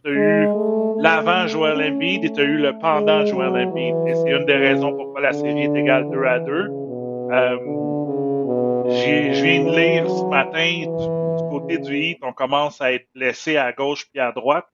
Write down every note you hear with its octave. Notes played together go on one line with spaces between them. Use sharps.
G#3
A3
A3
A3
C#4
A3
G#3
F#3
E3
C#3
D3
E3
C#3
B2
D3
C#3
B2
B2
C#3
E3
F#3
E3
C#3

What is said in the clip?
Tu as eu l'avant Joel Embiid et tu as eu le pendant Joel Embiid. Et c'est une des raisons pourquoi la série est égale 2 à 2. Euh, je viens de lire ce matin du, côté du Heat, on commence à être blessé à gauche puis à droite.